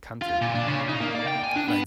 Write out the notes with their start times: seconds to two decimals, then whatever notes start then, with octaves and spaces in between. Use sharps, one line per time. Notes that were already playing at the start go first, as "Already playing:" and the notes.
0.22 F4
0.41 A#2
0.54 D4
0.67 C#3
0.89 D#4
1.01 A#3
1.15 D5
1.28 G5
1.44 G#5
1.56 D4
1.68 B3